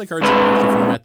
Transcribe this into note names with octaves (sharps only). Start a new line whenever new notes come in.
C2 G#3 B4